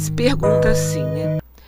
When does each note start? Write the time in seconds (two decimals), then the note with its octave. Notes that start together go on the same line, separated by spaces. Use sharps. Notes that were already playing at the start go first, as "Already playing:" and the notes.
Already playing: G#2 D#3
0.43 G#2 D#3 B4 D#5
1.24 D#3